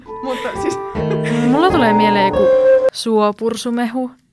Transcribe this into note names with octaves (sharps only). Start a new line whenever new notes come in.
A4 B4
G4
D#3 A3
D3 C4 D#4
B2 G#4 A#5
C5 C#5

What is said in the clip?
mutta siis... Mulla tulee mieleen joku suopursumehu.